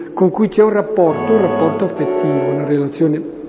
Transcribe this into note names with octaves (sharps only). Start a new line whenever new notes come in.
G#2 E3 A3 B3 C#5
D4 F#4 A4 A#4 C#5 E5